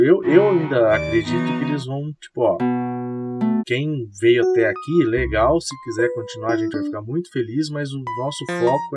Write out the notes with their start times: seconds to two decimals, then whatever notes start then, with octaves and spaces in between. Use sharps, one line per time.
0.22 C#3 F#3
0.86 D#2 D5 D6
1.25 E3 F#3 B3 D#4
2.60 B2
3.41 A3
4.42 F#4
4.76 D#6
5.17 C2
5.71 C6
5.99 B4
6.49 E4
6.74 D4
8.07 B5
8.49 F3
8.67 A#5